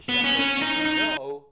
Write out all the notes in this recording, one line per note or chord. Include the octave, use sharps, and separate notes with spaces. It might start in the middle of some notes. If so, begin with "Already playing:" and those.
B3
C#4
C#4
D#4
D#4